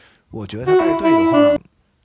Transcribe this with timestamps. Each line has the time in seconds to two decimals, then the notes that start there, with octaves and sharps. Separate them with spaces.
0.67 F#4
0.80 E4
1.04 E4
1.17 E4
1.33 D4